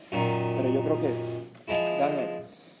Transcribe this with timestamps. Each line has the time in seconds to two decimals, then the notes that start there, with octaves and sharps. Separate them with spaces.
0.12 F#2 A#2 D#3
1.68 F3 G#3 E4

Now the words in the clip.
pero yo creo que dan ahí.